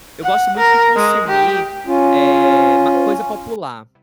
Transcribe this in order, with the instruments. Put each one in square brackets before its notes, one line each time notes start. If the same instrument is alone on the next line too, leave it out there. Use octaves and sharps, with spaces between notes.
[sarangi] F#5
A#4
G#3
G4
[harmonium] C#4 F4